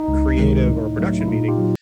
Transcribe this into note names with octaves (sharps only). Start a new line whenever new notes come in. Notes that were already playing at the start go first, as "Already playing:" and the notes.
Already playing: D#4
C#2
C3 D#3 G#3
A2
F#3 A3
E4
A#2 D#4 F4
F4 G4
F#3